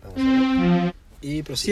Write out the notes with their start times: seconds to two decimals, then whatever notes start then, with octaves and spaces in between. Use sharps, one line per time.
0.15 C4
0.56 F3